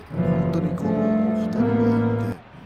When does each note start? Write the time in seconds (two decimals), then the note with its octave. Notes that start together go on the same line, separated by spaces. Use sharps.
0.12 F#1 E3 F3
0.81 G2 F3 A3
1.52 A1 A#3 B3